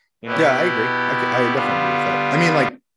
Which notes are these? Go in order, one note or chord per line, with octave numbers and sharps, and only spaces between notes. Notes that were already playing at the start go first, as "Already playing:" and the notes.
B2 B3 E4 G4
D3 G3 B3 F4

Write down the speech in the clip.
you know Yeah, I agree. I I definitely agree with that. I mean, like,